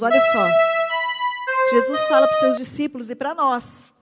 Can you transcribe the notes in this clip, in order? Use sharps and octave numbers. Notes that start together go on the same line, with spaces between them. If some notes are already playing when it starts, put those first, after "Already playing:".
E5
B5
C5
D#5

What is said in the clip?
Olha só. Jesus fala para os seus discípulos e para nós,